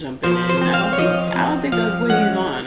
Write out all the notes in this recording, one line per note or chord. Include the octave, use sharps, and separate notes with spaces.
F3 C5
C5
C4
F5
C#5
F3 D#5
C4
F3 F5
G#3 C#4 F#5